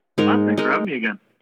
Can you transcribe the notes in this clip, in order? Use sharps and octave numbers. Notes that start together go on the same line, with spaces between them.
G#2 G#3 D#4 A#4
G#3 D#4 A#4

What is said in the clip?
Ah, thanks for having me again.